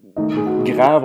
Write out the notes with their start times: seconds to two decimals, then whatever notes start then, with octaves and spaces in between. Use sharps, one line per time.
0.16 D#3 A3 D#4 D#5
0.37 G#4
0.47 F#4